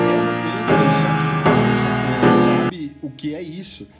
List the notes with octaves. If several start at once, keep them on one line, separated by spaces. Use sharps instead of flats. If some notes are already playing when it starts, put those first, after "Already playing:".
Already playing: A#2 F3 A#3 D4
E2 C3 D#3 G#3 C#4
C2 B2 G#3
C3 F3 G#3 B3 D4